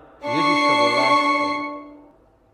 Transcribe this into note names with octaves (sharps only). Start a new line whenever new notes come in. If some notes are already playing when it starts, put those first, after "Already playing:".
D4 C#6 C7